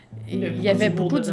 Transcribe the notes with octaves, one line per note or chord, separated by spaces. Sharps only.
A2
F#3 B3
A2
F#3 B3
E3